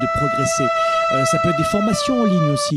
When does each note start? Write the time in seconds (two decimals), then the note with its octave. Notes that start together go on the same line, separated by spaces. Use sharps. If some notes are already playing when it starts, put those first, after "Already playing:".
Already playing: E5
1.93 D5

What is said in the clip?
de progresser. Euh, ça peut être des formations en ligne aussi.